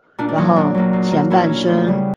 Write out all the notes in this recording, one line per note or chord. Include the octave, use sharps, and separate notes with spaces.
A#2 D4
D4
F#3 A#3 C#4
A#2 D4
F#3 A#3
A#2
A#3
A#2 C#4 E4
A#3
D2
C#3 G3 B3